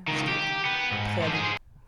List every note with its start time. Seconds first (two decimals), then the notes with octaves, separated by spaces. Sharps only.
0.07 C#2 D#3
0.28 G4
0.65 B3
0.91 G#2
1.22 D3 F3
1.35 G#4 C5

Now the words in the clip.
J'étais pré-ado.